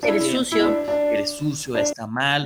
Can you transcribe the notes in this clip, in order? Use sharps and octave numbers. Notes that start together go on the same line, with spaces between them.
D4
E4
E4
D4
D4
D4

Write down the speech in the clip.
Eres tiempo, sucio. Eres sucio, está mal.